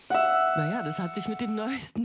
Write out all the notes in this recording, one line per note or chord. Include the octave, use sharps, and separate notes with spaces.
E5 F#5